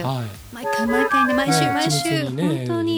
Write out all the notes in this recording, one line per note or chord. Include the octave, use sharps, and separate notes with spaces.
G#4 C#5 A5
G#4 A4 C#5 B5
G#5 D6 G6 G#6
C5 D5
C#4 F#5
F5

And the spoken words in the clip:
はい。毎回毎回ね毎週ね毎週、緻密にね本当に。